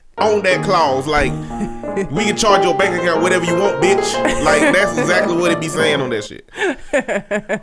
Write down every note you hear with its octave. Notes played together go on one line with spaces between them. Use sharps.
G2 A#4
D#3 A#3 G#4
G2
D#3 A#3
A#2
G#3 D4
A#2 G#4
G#3 D4 G4
A#1 G#4
C5
A#2 G#3 A#4
G#4
A#1 C5
A#4
A#2 G#3 G4
G#4
A#2 C5
G3 A#3 D4 D5
A#2 D5
G3 A#3 D4 D#5
A#1 D5
G#2 G3 D4 C5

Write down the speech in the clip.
on that clause. Like we can charge your bank account whatever you want, bitch. Like that's exactly what it be saying on that shit.